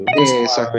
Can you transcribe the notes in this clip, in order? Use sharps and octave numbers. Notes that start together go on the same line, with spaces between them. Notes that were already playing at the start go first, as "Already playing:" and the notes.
F#5
D#5
B5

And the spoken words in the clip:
Pues, Exacto.